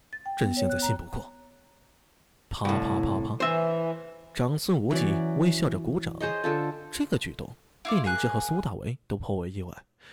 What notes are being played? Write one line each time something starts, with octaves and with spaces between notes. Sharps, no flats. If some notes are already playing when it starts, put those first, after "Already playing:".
A6
G5
B3
C#5
F#6
A#5
C2 A2
E3 C5 E5
E3 F#3 C#4 D5
G#4 C5 C#5 D#5
D3 F4 A4
E4 F4 D5
A#3 G#4 F#6